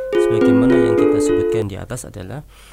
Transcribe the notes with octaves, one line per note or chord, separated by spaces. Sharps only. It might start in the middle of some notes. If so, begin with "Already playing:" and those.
Already playing: C5
F4 G#4
C4 B4
F4 G#4
D4 A4
F4 A4